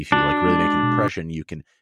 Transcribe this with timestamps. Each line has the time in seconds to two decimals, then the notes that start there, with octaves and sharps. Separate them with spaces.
0.12 D4 F#4
0.47 G#3
0.82 B2